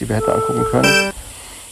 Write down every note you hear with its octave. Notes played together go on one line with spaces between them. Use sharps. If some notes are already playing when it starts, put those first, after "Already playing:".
A4
G3 G6 D7 E7